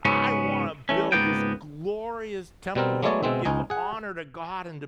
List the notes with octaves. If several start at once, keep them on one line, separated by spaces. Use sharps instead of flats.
G#2 C#3 F#3 B3 C#4
E3 A3 C#4
C#2 G#2 A#3 B3 G5
B2 G3 C4 A#4
F#3 G#3 A3 B3 C#5 D5
B2 G#3 C4 E5
C#2 D#4 G#5
G#4 F#5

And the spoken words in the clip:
I want to build this glorious temple that will give honor to God and to